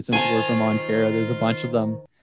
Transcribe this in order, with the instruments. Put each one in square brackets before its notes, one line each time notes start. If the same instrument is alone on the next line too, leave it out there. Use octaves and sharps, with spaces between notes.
[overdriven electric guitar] D#3 [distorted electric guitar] F4 [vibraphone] C5 [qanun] G#5 A5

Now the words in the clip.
since we're from Ontario. There's a bunch of them